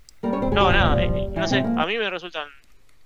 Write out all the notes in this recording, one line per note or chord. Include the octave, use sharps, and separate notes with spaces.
G#2 G3 A#3 A#4
C#4 C#5
C4 C5
G#3 G#4
G3 G4
F3 F4
A#2 G3
G#2 E3 F3 E4
C3 C4
A#3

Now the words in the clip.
No, nada, no sé, a mí me resultan